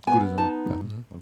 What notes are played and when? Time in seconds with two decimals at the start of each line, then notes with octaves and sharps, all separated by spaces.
0.07 B3 G#5
0.38 D#4 A5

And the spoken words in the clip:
Gutes Jahr. Ja. Mhm.